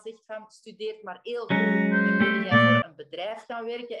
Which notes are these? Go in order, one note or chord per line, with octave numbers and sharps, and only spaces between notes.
F#3 G#3 C#4 A#5
C5
G3 A3 G4
A#2 A3 D5